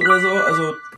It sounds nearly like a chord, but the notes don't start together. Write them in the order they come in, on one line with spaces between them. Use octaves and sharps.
B6 F#6 D6